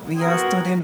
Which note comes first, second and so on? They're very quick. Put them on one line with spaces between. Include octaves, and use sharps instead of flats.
C4 G#4 A#4 B3 F#4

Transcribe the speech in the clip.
Wie hast du den